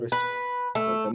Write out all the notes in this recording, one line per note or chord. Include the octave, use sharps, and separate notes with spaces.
B4
A3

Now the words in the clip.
растет. Да, там